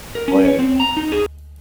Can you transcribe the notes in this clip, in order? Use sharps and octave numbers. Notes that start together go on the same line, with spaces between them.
A#4
C#4
C#5
C4
A#5
D#4
G#4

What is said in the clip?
Oye,